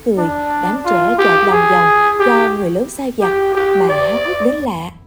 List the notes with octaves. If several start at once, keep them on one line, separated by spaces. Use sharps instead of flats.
D4
F4
G4
G#4
G4
G4
G4
D5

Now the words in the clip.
cười, đám trẻ chạy lòng vòng cho người lớn sai vặt. Mà háo hức đến lạ,